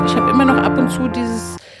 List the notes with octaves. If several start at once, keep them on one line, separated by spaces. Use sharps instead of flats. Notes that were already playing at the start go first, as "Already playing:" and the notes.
Already playing: F2 D3 F3 D6
F2 D6
D3 F3 F6
F2
F3